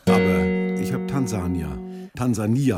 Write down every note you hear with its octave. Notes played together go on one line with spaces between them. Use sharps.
F#3 A#3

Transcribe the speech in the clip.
Aber ich habe Tansania. Tansania.